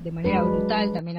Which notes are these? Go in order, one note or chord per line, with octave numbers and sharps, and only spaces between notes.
F#3 G#3 D4 B4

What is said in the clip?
de manera brutal también